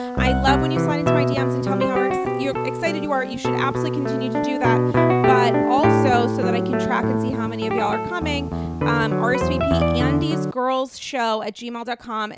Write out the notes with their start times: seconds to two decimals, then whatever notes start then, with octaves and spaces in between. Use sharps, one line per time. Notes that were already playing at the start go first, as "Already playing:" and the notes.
Already playing: B3
0.17 C2
0.27 F#5
0.47 C3 F#5
0.76 E3
1.06 B2 E5
1.37 B2
1.67 G3
1.81 C5
1.96 C4 G4
2.11 F#4
2.26 B2 G4
2.55 B2 A4
2.86 G3
3.15 C4
3.45 B2 A4
3.75 B2
4.05 A3
4.35 D4
4.65 B2
4.94 B2 E4
5.10 F#4
5.24 A3 G4
5.54 D4
5.83 A2 G4
6.13 A2
6.43 F#3
6.73 A3
7.03 A2
7.33 A2
7.62 F#3 A4
7.71 G4
7.78 A4
7.92 A3 A4
8.21 E2
8.52 E2
8.81 D3 B4
9.11 F#3
9.35 B4
9.41 E2 C5
9.61 E5
9.71 E2
9.82 D5
10.00 D3
10.31 F#3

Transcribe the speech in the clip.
I love when you slide into my DMs and tell me how ex- you're excited you are. You should absolutely continue to do that. But also, so that I can track and see how many of y'all are coming, um, RSVP Andy's Girls Show at gmail.com.